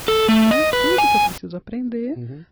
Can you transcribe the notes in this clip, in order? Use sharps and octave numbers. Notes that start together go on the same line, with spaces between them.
A4
A3
D#5
B4
G#5